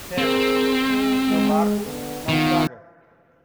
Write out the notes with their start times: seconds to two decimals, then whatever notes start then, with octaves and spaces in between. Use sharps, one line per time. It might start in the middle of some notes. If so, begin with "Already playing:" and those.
0.18 C4 G#4 A#4
0.86 G#3 G#4
1.27 G#3
1.85 D3 B3
2.29 D#3 B3 F4